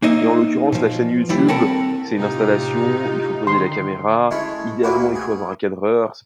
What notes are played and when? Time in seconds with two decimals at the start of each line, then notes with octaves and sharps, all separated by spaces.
0.02 A#3 D#4 D#5 E5
0.72 B2 F3
1.29 D#2 G3 E4
1.48 C4 A4 A#4 F#5 A5 B5
2.17 A2 C3 D#4 F4 G4
3.47 D3 D#3 C6
4.31 G#3 A3 C#4 E4
4.83 D2 A#3 E4 F#4 G4 B4
5.15 G#4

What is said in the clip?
Et en l'occurrence, la chaîne YouTube, c'est une installation, il faut poser la caméra, idéalement, il faut avoir un cadreur, c'est